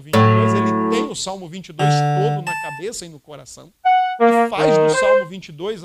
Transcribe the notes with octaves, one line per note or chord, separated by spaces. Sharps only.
A2 F#3
D3
A5
F#5
A#3
D#3
C5